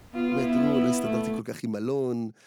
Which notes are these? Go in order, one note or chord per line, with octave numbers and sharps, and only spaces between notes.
B3 F4
B3 E4
A3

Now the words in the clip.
אומר, תראו, לא הסתדרתי כל כך עם אלון,